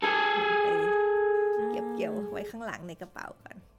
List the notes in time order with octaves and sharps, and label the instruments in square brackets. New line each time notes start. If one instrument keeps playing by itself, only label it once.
[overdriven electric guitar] G#4 A4